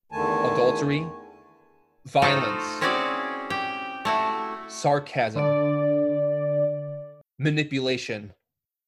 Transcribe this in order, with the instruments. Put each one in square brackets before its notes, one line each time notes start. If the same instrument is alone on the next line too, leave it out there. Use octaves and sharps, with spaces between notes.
[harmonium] E2 D3 D#3 A3 G#5 A5
[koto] A3 D#4 F4 F#4 A4 C5
C4 C#4 E4 F#4 G#4 D5
G4 G5
A3 E4 F#4
[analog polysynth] D3 D5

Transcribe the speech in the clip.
adultery, violence, sarcasm, manipulation,